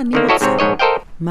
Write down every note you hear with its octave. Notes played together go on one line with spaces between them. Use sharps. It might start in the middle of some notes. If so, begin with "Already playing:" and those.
D3 D#3 A#3
E4 F#4 A4 C#5 D#5 F5
G#2 C3 C4 C#5
A#1 G#2 C#5 D#5
A4 A#4 C5 D#5 F5 G5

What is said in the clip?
אני רוצה, מה